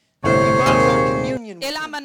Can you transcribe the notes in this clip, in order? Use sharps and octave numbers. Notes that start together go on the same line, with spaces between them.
G1 A2 C3 C5 C#5
D#2 A#2 G#3 C4